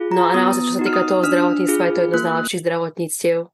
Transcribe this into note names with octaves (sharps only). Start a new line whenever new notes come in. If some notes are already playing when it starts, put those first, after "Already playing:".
Already playing: F4 G#4
A#5
B3 D#6
D#4 F#4
F6
D#6
D4 F6
F4 G#4
A#3 F#6